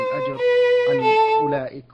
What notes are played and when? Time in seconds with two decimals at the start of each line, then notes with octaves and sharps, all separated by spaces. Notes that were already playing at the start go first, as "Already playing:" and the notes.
Already playing: C5
0.35 B4
1.01 A4